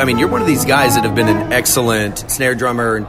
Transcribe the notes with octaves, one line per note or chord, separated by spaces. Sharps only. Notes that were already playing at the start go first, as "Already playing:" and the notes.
Already playing: F#2
A4
F#2
A4
G#1
B3
A1 C#4
G#2
D#4
E4